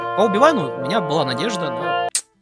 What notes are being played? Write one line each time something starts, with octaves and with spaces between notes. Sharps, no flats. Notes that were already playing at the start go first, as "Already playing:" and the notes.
Already playing: A#2 F4
A#2 F3
A2 F3
A2 F3
A#2 F3 F4